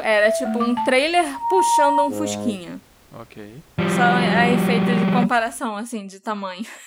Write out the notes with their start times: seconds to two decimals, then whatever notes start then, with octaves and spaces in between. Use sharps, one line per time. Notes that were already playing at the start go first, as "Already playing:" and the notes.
0.24 E5
0.45 A3
0.60 D6
0.77 A5
1.35 A#5
2.09 G#2
3.79 F3 G3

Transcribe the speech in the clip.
Era tipo um trailer puxando um fusquinha. Ok. Só a efeito de comparação, assim, de tamanho.